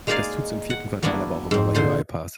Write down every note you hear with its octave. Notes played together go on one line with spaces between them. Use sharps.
G#3 A#3 D#4 G#4 D5 F5
F#5
F#3 A#3 B3 D4 E4
G#2 C4
A#2 D3 C5 C6